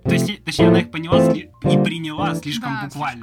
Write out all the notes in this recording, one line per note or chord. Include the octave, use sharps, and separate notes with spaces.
C3 F3 A3
A2 F3 A#3 E4 A4
E3 A3 C4 F4 C5
D3 G3 A#3 F4 C5
E3 A3 D4